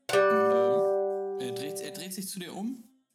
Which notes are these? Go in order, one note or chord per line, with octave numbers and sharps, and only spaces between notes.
G3 F#5